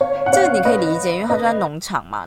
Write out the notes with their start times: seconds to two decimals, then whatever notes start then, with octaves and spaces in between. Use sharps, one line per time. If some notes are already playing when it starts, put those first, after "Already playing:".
0.01 C#5 F5
0.26 F#5
0.33 C#5 F5
0.65 B4 D#5
1.30 B4 D#5